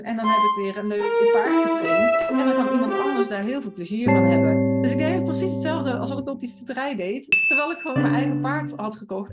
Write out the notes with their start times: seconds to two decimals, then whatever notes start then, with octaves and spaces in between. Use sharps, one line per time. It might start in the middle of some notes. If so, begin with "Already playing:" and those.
0.24 C6
1.01 A#4
1.47 E4
1.85 E5
2.32 C4
2.90 G4
4.06 A2 G3 C4 C#5 A5 C7
7.32 E7
7.96 C#3 B3 D4 D5